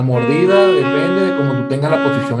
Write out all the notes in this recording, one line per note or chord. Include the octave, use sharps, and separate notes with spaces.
A#3
F#4
C#4
C#4